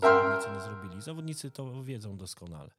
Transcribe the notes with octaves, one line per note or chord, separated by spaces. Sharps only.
A#4 E5 G5 C6 F6